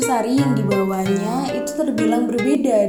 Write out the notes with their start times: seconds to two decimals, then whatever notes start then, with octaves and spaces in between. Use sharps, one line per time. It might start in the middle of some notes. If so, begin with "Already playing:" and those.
0.02 A#4
0.38 C#3
0.71 C5
1.06 F3
1.48 D4
1.98 D#4
2.38 G#4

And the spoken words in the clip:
sari yang dibawanya itu terbilang berbeda